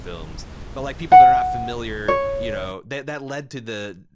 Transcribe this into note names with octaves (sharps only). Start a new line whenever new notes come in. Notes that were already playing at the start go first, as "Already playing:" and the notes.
F#5
C#5